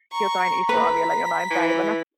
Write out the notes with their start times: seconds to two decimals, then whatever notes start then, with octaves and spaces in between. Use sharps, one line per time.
0.12 A#5 C#6
0.69 B4 B6
1.51 E3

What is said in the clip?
jotain isoa vielä jonain päivänä